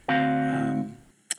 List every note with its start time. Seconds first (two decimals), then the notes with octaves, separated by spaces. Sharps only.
0.08 D2 C4 F#4 F5